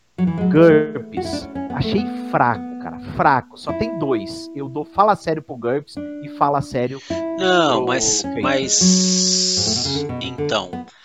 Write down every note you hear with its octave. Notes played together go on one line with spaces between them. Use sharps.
F#3
E3
G#3
F#3
G#3
A3
F#4
E4
D4
C#4
C#4
B3
A3
C#4
B3
B3
E4
D4
E4
C#4
D4
G#3
F#3
G#2
A2
B2
C#3
D3
B2
B2
D3
B3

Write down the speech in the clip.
GURPS. Achei fraco, cara, fraco. Só tem dois. Eu dou fala sério pro GURPS e fala sério. Não, mas, Fate. mas então,